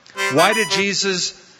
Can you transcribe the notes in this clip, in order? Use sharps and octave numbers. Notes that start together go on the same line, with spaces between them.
G3 C5
E4 F#5 D6
B5
G3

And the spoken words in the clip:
Why did Jesus